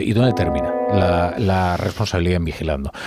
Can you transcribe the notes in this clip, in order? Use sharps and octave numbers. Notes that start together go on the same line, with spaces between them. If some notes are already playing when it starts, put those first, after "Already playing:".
F2 B3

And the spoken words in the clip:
¿Y dónde termina la, la responsabilidad en vigilando?